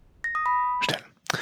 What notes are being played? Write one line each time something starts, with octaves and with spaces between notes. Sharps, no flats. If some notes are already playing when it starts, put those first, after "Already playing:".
A#6
D#6
B5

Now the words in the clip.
Schnell.